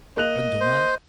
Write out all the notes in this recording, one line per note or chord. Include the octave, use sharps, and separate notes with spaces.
A#3 D#5 F#6 F7
C5